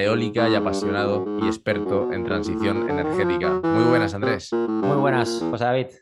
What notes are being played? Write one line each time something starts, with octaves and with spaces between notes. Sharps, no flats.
G2
G#2
A2
G#2
G2
G#2
F#2
G2
F#2
G#2
A2
G#2
F#2
B2
A#2
G#2
A2
A2
A#2
D3
D#3
F#3
F3
F#3
E3
C3
A#2
A2
G2
G#2
B2
A#2
A#2
E2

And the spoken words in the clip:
eólica y apasionado y experto en transición energética. Muy buenas, Andrés. Muy buenas, José David.